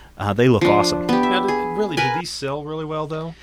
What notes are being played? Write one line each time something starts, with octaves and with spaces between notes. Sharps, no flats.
F3 D4
B3 G4
E5
G#4
A#4 B4 G#5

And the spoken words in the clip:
Uh, they look awesome. Now, really, do these sell really well, though?